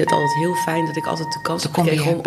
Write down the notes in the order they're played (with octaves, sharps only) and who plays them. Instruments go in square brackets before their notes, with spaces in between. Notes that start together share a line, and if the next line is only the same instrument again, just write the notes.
[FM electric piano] A#5 A#6